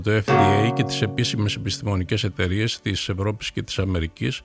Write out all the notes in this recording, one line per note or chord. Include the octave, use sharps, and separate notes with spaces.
C#3 F#3 A#3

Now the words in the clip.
το FDA και τις επίσημες επιστημονικές εταιρείες της Ευρώπης και της Αμερικής